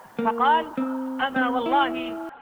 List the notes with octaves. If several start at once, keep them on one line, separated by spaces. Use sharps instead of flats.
A#3
C4
C4
E4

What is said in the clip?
فقال أما والله